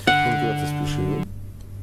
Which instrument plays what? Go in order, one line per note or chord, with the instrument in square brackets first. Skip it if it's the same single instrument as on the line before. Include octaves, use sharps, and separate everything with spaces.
[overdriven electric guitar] D3 [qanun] F#5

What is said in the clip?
Он куда-то спешил,